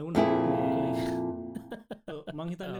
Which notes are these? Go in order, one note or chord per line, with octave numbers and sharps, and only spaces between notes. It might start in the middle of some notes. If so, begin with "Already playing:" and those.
F2 A#2 E4 G#4